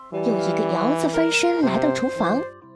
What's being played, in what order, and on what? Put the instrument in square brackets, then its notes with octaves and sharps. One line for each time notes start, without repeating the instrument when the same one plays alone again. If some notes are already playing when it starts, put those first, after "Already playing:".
[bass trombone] E3 [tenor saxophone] G3
[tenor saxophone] A#4
[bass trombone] C3 [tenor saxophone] C5
[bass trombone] E3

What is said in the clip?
又一个摇子翻身来到厨房，